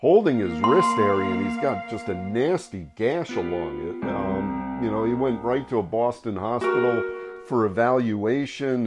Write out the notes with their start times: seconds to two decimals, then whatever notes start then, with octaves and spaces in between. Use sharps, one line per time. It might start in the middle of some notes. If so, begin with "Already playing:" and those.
0.23 A#3 F5
0.64 C6
3.29 B3 F4 G4
4.02 C2 C4
6.61 F#4 A#4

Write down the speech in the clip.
holding his wrist area and he's got just a nasty gash along it. Um, you know, he went right to a Boston hospital for evaluation